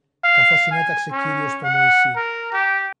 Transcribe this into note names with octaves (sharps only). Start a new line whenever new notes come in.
F5
G#5
C#4
F#5
A#4
G4